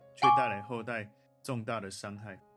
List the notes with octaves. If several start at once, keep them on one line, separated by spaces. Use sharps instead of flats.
F#5 G#5 C#6 D6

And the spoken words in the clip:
却带来后代重大的伤害。